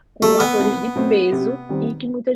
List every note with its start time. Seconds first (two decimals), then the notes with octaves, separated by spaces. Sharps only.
0.22 F#3 A3 A#3
0.40 B3
0.59 C2
0.96 B2 F#3 A3 C4
1.32 C3
1.69 D#3 G3 C4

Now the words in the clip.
com atores de peso, e que muita